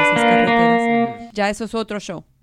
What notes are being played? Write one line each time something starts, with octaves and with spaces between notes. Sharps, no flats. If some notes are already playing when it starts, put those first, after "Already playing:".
Already playing: D4 B4
A#3
A#3